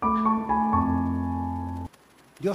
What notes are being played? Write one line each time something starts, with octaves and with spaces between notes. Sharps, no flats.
A3 B5 D6
A5 C#6
A3
G#5 B5
F2 A5 C#6